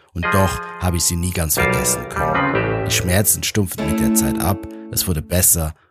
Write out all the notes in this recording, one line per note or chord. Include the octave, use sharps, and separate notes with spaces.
F3 G#4 D#5
B1 G3 F4 A#4 A5
D#2 G3
C#3 F3 C4 B4
A1 G4 E5
A3 C#4 E4